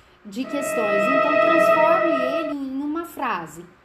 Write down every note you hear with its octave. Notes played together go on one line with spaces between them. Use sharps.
D#5 E5